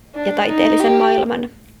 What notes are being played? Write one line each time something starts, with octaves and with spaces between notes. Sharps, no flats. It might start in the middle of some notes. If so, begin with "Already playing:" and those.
D4
D#4
G4